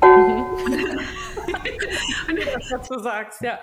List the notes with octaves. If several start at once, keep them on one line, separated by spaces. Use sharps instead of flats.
F#4 C#5 F#5 A5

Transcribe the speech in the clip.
Mhm. Und das, was du sagst, ja.